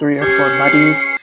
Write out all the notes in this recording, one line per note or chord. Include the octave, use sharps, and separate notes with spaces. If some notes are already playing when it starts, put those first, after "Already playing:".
C#4 G4 G6 G#6 C7 C#7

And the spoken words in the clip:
three or four buddies